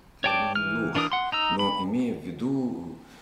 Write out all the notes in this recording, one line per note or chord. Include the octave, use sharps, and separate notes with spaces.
C#5 D5 G5 A5 D6
E3 F6
E3 D4 A#4 D#6
F#5 C6
D#4 A#5 E6
B5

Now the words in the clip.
термином ложь, но имея в виду